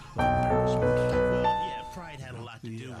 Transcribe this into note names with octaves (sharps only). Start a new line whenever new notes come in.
B1 G5
B1 A4
B1 B4
B1 B4
A5